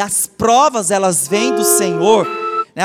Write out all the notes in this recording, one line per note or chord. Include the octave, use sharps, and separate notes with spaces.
F4 G#4
A4 E6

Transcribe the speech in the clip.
as provas elas vêm do Senhor, né?